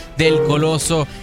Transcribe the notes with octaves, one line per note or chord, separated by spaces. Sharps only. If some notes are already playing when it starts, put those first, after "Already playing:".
F2 C#3 F3 A#4